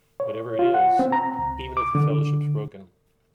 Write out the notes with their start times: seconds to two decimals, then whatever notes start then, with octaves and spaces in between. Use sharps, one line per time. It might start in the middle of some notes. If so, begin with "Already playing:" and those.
0.20 C#5
0.59 F4
0.74 F#5
0.99 C4
1.12 A#5
1.39 C#2
1.77 D6
1.95 D3